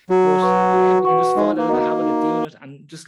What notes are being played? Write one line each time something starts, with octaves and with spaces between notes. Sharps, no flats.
F#3 F#4
B4 F#5 C#6
F#4
B4 F#5 C#6
G#3 D#4
A#3
B3 F#4 A#4 D#5 A#5
A#3
D#4